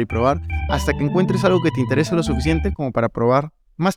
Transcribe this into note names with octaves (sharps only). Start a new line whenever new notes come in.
E2 G5
E2
D2 G5
G3 B5
D3 A5
A3 A5
B2 B5
B2 B5
A2
A3
A3
D2 G5
D2 G5